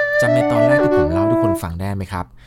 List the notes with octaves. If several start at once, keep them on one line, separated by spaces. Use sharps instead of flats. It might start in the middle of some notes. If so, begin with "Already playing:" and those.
Already playing: D5
D4 E5
F#5
E5
D5
F#4
F#4
E4